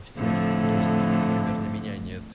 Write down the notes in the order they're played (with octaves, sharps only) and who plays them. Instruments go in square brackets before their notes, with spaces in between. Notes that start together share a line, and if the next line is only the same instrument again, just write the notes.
[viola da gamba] F2 A2 D3